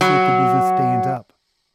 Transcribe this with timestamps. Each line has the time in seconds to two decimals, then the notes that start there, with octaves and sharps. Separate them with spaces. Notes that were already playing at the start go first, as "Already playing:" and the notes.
0.01 F#3